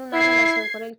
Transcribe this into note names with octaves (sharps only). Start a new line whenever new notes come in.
E4 G#6 C7